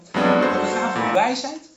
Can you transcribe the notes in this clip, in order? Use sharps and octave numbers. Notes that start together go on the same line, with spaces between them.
F2 F3 F#3 G#3 B3 D4
F#4 A4 C5
A#2 A3 B5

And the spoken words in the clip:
We hebben de gaven van wijsheid.